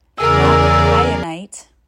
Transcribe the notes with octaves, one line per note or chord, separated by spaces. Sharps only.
E2 C#3 G#4 A#4 D5 E6